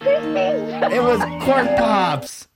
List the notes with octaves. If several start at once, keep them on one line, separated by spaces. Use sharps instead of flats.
D#3 A#3 A4
D#4
E2 D4 A#5
G3 B3 C4 F5 F#5 A#5
B3 G#4 D5